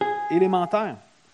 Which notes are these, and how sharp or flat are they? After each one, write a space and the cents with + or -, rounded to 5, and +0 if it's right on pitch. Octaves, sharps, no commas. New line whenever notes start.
G#4 -5